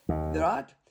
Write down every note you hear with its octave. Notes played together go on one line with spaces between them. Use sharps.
D#2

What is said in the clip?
right?